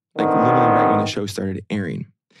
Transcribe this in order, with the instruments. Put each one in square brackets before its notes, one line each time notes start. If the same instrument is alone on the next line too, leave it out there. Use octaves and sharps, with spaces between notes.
[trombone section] D3 D#3 B3 C4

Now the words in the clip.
like literally right when the show started airing.